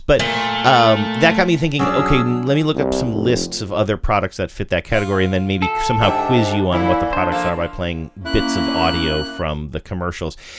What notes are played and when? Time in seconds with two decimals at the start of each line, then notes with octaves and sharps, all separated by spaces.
0.20 A#2 A3
1.79 F#3 C#4 D4 G#4 D5 E6
2.75 C2
3.13 F1
4.92 F4
5.62 A4
6.01 G#2 D4 G4 E5
6.72 A#2 E3 E4
7.13 D4 C5
7.32 F3 A#3 A4
8.26 A#3 C#4 E4 F#6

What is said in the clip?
But um, that got me thinking. Okay, let me look up some lists of other products that fit that category, and then maybe somehow quiz you on what the products are by playing bits of audio from the commercials.